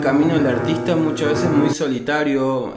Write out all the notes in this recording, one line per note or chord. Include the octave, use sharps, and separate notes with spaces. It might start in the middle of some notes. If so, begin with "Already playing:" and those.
Already playing: D3
C#3
C3
B2
A#2
B2
A#2
B2
C3
C#3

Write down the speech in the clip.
camino del artista muchas veces es muy solitario,